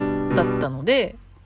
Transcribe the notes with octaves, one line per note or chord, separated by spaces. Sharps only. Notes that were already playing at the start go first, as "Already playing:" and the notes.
Already playing: B2 G3 D4
B2 G3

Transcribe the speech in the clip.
だったので、